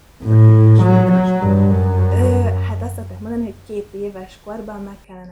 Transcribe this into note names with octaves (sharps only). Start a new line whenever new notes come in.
A2
F#3
F#3
G2
F#2